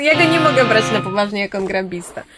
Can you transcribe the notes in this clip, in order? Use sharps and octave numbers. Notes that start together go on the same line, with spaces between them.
C3 D#3 C4 D4 F4 D#6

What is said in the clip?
ja go nie mogę brać na poważnie, jak on grabista.